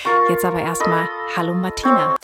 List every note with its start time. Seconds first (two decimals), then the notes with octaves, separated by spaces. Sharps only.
0.05 F4 A#4 C#6
0.80 A4 D#5 B5
1.83 C4 C#5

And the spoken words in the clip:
Jetzt aber erstmal Hallo Martina.